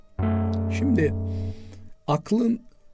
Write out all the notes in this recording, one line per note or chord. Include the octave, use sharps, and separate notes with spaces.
F#2 A3